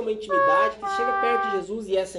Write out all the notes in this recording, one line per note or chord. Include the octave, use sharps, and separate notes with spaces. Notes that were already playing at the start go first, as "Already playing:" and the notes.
C#5
G4